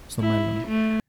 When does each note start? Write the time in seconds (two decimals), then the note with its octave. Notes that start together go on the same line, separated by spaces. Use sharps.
0.21 E4
0.67 A3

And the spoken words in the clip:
στο μέλλον.